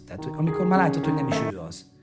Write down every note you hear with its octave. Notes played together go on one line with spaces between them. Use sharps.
D#3
D#3 G#4
C#4
D#3
A3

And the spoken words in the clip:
Tehát, amikor már látod, hogy nem is ő az.